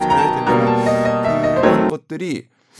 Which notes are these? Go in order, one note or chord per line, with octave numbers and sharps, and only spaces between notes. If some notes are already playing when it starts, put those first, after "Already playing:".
Already playing: D#3 F#3 B3 G5 A5 A#5
A#5
A5
B2 G3 A#3 A#5
A5
D#5
D#5
E5
D#5
C5
D#3 F#3 A3 C4 C#5